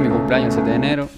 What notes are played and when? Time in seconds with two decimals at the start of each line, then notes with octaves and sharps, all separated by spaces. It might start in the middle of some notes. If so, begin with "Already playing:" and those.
Already playing: C#2 B2 A3 C#4
0.10 C#2
0.34 B2 A3 C#4
0.57 C#2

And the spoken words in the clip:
Mi cumpleaños el 7 de enero.